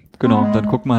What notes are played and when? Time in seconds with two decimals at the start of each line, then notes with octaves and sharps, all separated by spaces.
0.24 C4
0.33 B3
0.41 G#3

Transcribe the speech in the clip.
Genau, dann guckt man